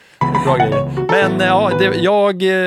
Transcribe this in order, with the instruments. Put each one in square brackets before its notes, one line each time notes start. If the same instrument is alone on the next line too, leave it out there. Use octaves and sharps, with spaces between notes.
[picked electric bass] C#2 C#3 E3 B3 [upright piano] B5
[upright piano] B5
A5
F#5
C#5
F#4
A4
[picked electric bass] A1 A2 E3 B3
[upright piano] B4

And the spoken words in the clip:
det är bra grejer. Men eh, ja, det, jag